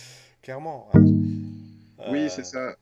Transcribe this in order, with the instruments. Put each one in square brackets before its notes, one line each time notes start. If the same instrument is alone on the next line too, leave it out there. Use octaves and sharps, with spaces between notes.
[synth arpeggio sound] G#2 D#3 G3 A#3 D#4